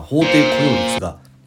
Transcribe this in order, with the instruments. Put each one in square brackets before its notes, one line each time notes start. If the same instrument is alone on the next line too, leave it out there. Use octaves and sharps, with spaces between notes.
[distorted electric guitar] A#2 [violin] C5 G6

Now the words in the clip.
法定雇用率が